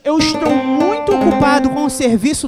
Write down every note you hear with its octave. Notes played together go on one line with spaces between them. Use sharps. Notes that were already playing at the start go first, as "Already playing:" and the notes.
D#4
D4
B3
C4
D4
C4
G#3
C4
C4